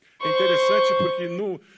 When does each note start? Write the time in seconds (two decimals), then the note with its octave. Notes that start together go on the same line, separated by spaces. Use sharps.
0.22 C5 C#6